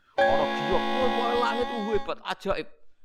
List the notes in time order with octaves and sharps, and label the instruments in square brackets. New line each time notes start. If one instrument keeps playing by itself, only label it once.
[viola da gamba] A3 F4 B4 [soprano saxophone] C#4 [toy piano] C#5 [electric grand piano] G5 G#6